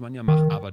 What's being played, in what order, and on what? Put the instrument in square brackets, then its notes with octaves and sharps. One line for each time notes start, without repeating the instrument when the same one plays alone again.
[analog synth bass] D#3